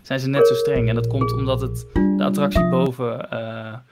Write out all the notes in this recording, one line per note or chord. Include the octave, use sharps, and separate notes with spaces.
G#4 A#4 C#5
A#1
G#4
G3 D4 F4
F3 E5 D#6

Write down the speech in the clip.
zijn ze net zo streng. En dat komt omdat het de attractie boven eh,